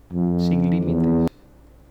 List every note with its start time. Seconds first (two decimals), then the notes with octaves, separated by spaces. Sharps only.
0.13 F2
0.84 E2